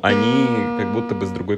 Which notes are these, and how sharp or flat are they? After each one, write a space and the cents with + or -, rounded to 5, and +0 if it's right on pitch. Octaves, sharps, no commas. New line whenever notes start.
A#3 +30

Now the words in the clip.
они как будто бы с другой